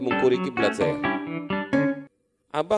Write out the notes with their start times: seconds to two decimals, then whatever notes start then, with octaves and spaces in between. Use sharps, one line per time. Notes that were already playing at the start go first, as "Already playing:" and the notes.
Already playing: C#4
0.11 G3 D4 A4
0.34 F#3
0.57 A3 C#4 F#4
0.80 D3 D4
1.04 G3 C#4 E4 G4
1.27 E3
1.50 G3 D4
1.73 D3 C#4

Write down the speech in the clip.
mengkuri kiblat saya. Abah